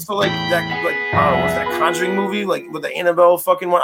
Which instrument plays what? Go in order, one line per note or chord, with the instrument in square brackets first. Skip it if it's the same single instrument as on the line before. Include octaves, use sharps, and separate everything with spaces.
[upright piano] E2 A2 [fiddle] G5 B5
[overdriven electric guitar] B3 [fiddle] G#4 [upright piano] F#5
[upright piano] C2 F2 A#6 [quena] E5
[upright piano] F4 B5 [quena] B4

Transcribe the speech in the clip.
So like that, like I don't know, what was that Conjuring movie? Like with the Annabelle fucking one.